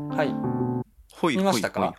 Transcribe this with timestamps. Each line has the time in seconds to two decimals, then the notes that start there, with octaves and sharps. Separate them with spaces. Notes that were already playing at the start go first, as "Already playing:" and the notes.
Already playing: D3
0.10 C4
0.27 A3
0.43 B2
0.60 B2